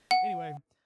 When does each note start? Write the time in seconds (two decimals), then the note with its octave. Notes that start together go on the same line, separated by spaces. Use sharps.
0.11 F#5